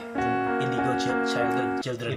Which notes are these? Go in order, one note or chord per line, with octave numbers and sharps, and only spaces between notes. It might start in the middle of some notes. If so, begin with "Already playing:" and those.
Already playing: A#3
C#4 F#4
A#3
C#4 F#4
A#3
C#4 F#4